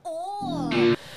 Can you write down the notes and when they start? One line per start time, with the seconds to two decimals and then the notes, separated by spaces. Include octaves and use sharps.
0.41 E1
0.72 A#2 D3 A3